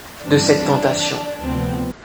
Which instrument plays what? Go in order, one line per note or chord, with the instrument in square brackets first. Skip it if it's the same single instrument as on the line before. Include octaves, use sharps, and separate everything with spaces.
[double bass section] G2 E3 G3 C4 [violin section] D4
[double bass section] D2 C3 F3 B3 [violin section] C4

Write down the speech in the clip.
de cette tentation.